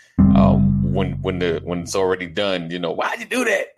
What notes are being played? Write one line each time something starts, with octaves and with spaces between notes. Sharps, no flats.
F#1 F2 G3 C4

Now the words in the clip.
um, when when the when it's already done, you know, why'd you do that?